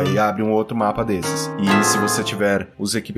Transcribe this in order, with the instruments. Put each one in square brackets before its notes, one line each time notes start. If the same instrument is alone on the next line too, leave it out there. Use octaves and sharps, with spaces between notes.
[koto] D5
[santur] C4
[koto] D#3 C#4
[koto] A2 F3 E5 [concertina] B3 G#4 [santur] D4 F4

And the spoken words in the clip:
Aí abre um outro mapa desses. E se você tiver os equip...